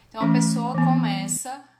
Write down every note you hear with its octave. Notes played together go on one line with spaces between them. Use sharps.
E3 A3 C#4
E3 B3